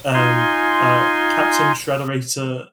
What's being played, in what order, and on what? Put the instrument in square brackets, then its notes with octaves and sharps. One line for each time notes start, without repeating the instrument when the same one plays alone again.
[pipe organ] D#4 F4 G#5 C6